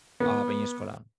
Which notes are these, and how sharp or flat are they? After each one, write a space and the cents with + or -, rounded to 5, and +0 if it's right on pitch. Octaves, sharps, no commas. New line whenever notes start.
B3 -25